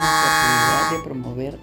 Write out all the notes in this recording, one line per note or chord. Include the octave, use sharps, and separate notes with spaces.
D#3 G#5 C#6